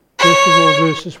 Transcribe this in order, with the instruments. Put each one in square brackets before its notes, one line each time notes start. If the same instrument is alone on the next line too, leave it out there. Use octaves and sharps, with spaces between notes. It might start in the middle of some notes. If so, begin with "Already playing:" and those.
[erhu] C#5